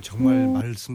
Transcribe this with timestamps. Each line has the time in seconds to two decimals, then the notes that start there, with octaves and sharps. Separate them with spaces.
0.20 C4